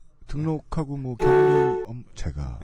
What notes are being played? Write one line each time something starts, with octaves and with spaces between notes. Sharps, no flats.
F#4 A4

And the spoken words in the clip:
등록하고 뭐 격리 업 제가